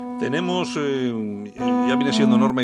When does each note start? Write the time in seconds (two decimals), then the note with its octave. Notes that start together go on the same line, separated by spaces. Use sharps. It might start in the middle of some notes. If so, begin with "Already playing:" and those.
Already playing: B3
1.58 B3
2.10 A3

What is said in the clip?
tenemos, eh, ya viene siendo norma